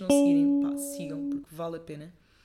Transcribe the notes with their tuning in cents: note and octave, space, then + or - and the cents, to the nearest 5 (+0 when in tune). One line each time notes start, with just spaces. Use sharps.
C#4 +35